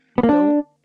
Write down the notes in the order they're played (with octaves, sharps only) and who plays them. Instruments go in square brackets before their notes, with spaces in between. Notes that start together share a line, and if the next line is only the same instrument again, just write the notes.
[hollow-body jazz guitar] B3
A#3
D4